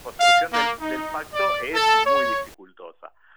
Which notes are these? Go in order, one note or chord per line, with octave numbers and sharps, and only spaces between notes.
F5
A#3
D#4
D5
A4
C#5